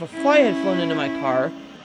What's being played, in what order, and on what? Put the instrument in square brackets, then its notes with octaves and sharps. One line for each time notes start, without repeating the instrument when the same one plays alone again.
[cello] C#4 E4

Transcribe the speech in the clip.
a fly had flown into my car